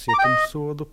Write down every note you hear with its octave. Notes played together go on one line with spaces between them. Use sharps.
A#5
D6
G5
D#5